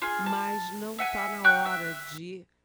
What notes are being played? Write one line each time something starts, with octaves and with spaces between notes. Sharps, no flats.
F4 G#4
A5
E5 F#5 G#5
G5 C#6 F#6 G6
E5